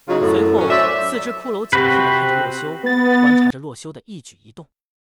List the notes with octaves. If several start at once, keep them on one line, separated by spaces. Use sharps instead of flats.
C#3 F#3 D#4 F4 F#4
F#2 A2
F#3 C#4
C5 D5 E5
C3 C4 F#4 B4
B3 A6